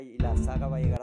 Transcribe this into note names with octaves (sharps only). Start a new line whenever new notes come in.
D2
A3
D#3
F2